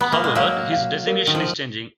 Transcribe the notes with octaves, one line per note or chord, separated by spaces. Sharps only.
B3 B5
A#3
G#3
F#3 A#3 F5
F5
A#4
D#3
F3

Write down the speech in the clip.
However, his designation is changing.